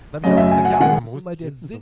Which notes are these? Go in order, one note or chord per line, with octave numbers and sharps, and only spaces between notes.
F#2 C#3 F#3 A3 D#5
E5
G#5
F#5
G#5
D#3 G#3 F#5